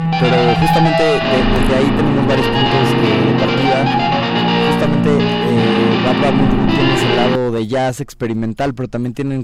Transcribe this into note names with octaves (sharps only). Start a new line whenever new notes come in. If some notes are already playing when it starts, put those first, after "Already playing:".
Already playing: E3
G5
F5
E5
F5
G5
G#5
G5
E5
A#2 G#3 C4
A#4
C5
A#4
G#4
C3 F3 A#3 F4
E4
C5
A#4
C5
G5
G#5
F5
A#2 F3 A#3 C#5
A#4
G#4
A#4
G#4
A#2 F3 G#3 C4
G4
E4
F4
G4
A#2 F3 A#3 G#4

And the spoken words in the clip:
pero justamente desde ahí tenemos varios puntos de partida justamente eh, Bad Bad Not Good tiene ese lado de jazz experimental, pero también tienen